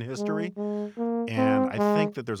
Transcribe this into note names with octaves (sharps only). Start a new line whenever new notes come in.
G#3
G#3
A#3
C4
G#3